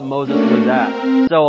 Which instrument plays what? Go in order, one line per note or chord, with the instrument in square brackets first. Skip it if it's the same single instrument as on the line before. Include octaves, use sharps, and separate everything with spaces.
[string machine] A3 A#3 C#4 D4 F#4
C4 A#4